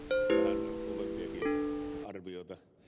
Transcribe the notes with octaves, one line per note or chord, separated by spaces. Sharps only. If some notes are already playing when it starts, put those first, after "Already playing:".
Already playing: D4 A4
C5
A3 E4 G4 B4
D4 A4